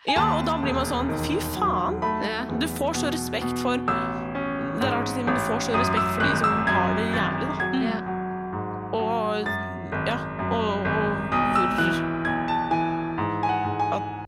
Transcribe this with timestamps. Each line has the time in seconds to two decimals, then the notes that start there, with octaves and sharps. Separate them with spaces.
0.08 G#5
0.16 D#2 A5
0.62 E1
1.09 D#3
1.56 F#3
2.02 A3 B5
2.49 E2
2.95 B2
3.41 B2
3.88 A1 E6
4.35 C#4
4.81 G#2
5.27 A1
5.74 F#2 D#6
5.97 E6
6.20 G#1 F#6
6.44 E6
6.67 F#2 G#6
7.13 G#1 A6
7.60 F#3 G#6
8.06 F#3
8.53 G#2
8.99 F#3
9.46 F#2 A6
9.92 G#1
10.39 F#2
10.85 G#1
11.32 B1 D#6
11.55 E6
11.78 E3 F#6
12.25 B1 G#6
12.48 A5
12.71 E3 G#5
13.18 G#2
13.43 G#5
13.49 F#5
13.64 G#2
13.80 G#5